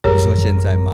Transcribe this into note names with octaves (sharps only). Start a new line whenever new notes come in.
A1 F#2 G3 G4 G#4 A#4 C#5